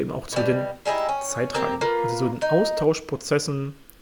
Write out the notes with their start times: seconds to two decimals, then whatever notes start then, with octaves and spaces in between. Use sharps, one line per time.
0.32 B2 G3
0.85 G3 G#3 D#4 E4
1.09 C#4
1.54 A#3 C4 G4
1.81 A#3 F4 B4
2.42 D#4